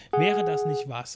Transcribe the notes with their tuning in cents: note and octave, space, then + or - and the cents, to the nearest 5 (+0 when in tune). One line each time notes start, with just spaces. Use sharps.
G#4 +0 F#5 +0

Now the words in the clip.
wäre das nicht was?